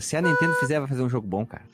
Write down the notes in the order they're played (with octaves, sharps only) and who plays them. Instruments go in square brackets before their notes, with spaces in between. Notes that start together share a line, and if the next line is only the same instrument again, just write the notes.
[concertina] B4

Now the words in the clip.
Se a Nintendo fizer, vai fazer um jogo bom, cara.